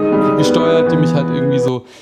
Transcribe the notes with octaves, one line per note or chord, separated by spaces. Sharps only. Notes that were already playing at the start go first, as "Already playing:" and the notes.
Already playing: G#3 D#4 D#6
G3
B3
B3
E3